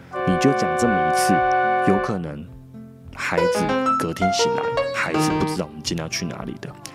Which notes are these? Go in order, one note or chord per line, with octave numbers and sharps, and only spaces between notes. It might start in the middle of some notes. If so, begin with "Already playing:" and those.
F#4 C5 D5 F#5
B4
G#3
C4
E6
F5
A#4
A#4
C#5
D#3
D#3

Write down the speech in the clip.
你就讲这么一次，有可能孩子隔天醒来还是不知道我们今天要去哪里的。